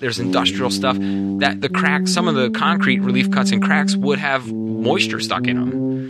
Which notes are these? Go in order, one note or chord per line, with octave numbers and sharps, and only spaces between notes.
F#2
G2
F#3
A3
G3
A2
B2
C3